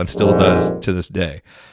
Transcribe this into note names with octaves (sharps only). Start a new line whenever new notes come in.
A#1 F2 G#2 G3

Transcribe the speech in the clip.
and still does to this day.